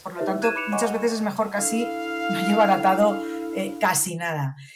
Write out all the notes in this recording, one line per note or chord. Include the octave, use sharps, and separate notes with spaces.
D#4 E4 G4 B4 C#5 E5
F#6 G#6 D#7 E7
B5 D6 F#6 C#7 E7 F7
C#5 D#5 F#5 G#5 C#6 D6
D4 E4 A4 F5